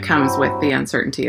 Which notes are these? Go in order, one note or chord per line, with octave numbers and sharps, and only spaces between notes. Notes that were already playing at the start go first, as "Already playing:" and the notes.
Already playing: G2
F#3 C4 E4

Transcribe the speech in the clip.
comes with the uncertainty